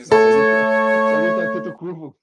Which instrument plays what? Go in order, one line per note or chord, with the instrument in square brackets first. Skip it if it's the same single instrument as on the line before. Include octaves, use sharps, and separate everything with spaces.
[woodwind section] A3 C#5 [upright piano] A4